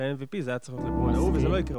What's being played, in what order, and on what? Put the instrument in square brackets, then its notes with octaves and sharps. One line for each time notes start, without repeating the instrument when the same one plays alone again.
[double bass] C2 [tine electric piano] B2 E3 D4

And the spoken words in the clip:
ה-MVP, זה היה צריך להיות לברון. ההוא, וזה לא יקרה